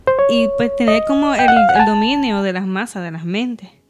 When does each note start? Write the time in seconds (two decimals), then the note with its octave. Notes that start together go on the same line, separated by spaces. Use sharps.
0.07 C5
0.19 C#5
0.88 D#5
1.39 G5
1.48 F#5
1.57 F5
1.69 F#5
1.76 G#5
1.80 A5